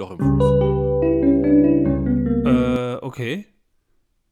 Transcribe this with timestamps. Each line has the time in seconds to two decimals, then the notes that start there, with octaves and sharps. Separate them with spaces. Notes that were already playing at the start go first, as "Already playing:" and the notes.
0.19 C#2 C#3 G3
0.40 B4
0.61 G4
1.02 E4
1.23 C#4
1.44 D4
1.64 E4
1.85 C#2 C#3 G3 C#4
2.06 B3
2.26 A#3
2.47 B3